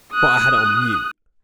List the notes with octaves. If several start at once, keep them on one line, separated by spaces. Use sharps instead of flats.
D#6 F#6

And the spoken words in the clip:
but I had it on mute,